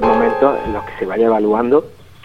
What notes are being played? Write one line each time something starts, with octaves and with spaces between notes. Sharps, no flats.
G#4 A4 C5 C#5 G5 G#5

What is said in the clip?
momentos en los que se vaya evaluando